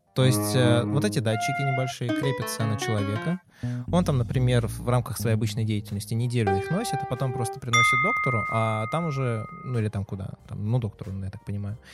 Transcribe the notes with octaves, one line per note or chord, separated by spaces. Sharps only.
G#2
F5
D#4
B4
A3
C#3
F#4
C#4
F3
B2
F#1
A#1
G#2
G4
D#6 C7